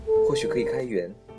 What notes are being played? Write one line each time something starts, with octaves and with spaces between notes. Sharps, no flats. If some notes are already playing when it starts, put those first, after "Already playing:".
A4
G2 D#3 G3 A#4